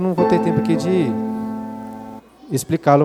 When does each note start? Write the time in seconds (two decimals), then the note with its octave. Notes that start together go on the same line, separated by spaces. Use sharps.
0.18 A2 A3 C4 A4 A5
0.73 A2 A3 C4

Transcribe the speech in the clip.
não vou ter tempo aqui de explicá-lo